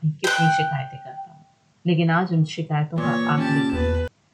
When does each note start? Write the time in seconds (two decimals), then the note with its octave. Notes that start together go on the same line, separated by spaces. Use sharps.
0.24 G5 F#6
2.98 A#2 E3 C#5
3.38 C#4 G4 A5
3.73 E2 B4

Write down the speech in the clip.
भी कितनी शिकायतें करता हूँ। लेकिन आज उन शिकायतों का आखिरी दिन था।